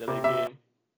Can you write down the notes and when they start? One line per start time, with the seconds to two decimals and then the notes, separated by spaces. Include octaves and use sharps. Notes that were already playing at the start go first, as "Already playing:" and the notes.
0.08 C3
0.24 C3 E5